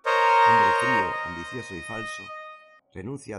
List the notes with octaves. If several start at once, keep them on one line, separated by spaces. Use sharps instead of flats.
A#4 C5 C#5 D#5 A#5
D#5